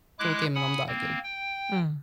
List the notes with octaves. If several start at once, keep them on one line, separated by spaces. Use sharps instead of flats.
G#3 E4 D6 F#6
F#5 G#5 B5 D#6
A#3 C4
G5